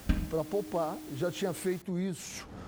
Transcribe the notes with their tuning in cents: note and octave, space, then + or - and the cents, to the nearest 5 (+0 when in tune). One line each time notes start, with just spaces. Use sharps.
D#4 -15